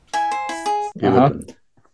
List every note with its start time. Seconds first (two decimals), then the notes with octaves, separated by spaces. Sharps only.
0.13 E4 E5 G#5
0.31 C5
0.49 E4
0.66 G#4